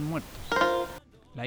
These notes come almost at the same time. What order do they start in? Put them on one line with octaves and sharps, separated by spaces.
A#4 C5 F4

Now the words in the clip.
muertos. La,